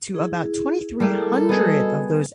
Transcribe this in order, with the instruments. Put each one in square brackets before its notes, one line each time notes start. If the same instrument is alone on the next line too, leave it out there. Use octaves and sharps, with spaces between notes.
[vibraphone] E4 G#4
[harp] G3 A3 A#3 [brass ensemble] A4
[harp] B3 G#4 [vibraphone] F#4 D#5